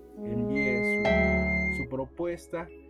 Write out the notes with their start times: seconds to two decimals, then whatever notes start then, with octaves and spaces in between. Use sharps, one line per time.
0.19 G#3
0.55 C7
1.05 D2 F#3 E5 G5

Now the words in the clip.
envíe su, su propuesta